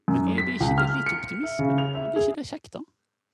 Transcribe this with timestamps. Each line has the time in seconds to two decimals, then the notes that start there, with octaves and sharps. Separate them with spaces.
0.08 F#2
0.38 B6
0.60 C#2
0.78 F6
1.06 C#7
1.43 E5
1.59 C#3
1.78 F7
1.95 E5
2.16 G#4